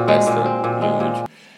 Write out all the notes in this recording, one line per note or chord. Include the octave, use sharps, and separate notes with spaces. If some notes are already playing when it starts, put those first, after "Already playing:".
Already playing: A#2 C4 F#4
G#3
A#2
C4
A#2
G#3
A#2